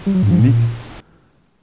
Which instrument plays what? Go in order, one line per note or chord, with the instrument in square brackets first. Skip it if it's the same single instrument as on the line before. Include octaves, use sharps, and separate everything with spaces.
[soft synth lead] G3
F#3
G#2
F3
A#2